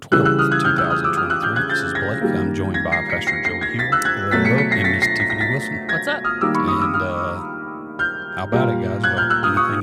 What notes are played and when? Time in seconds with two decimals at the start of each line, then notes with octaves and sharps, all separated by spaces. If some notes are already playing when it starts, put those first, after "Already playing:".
0.12 C#3 E3 G3 E6 F#6
0.25 E6 F#6
0.39 D#6 F6
0.52 F#6 G#6
0.64 F6 G6
0.78 E6 F#6
0.90 D#6 F6
1.04 D6 E6
1.17 D#6 F6
1.30 E6 F#6
1.43 F6 G6
1.56 F#6 G#6
1.70 G6 A6
1.95 G#6 A#6
2.21 D#3 G3 A#3
2.74 G#6 A#6
2.92 A#6 C7
3.10 B6 C#7
3.27 A#6 C7
3.45 A#6 C7
3.61 G#6 A#6
3.79 A6 B6
3.92 E6 F#6
4.05 F#6 G#6
4.31 B2 F#3 A3 A6 B6
4.45 B6 C#7
4.58 B6 C#7
4.71 A#6 C7
4.84 A6 B6
5.02 A#6 C7
5.20 B6
5.30 A#6
5.41 A6 B6
5.89 G#6 A#6
6.24 D#6 F6
6.41 D#3 G3 A#3 D6 E6
6.54 B5 C#6
6.68 C#6 D#6
6.81 D6 E6
6.94 D#6 F6
7.99 F6 G6
8.52 A#2 G3 A#3
9.04 F#6 G#6
9.17 F6 G6
9.30 E6 F#6
9.43 D#6 F6
9.57 C#6 D#6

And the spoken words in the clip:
12th, 2023. This is Blake. I'm joined by Pastor Joey Hill Hello, hello. and Miss Tiffany Wilson. What's up? And uh, how about it, guys? Y'all, anything